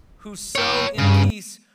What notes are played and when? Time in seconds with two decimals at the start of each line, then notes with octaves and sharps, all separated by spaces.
0.56 C#5 G5
0.98 G2 C#3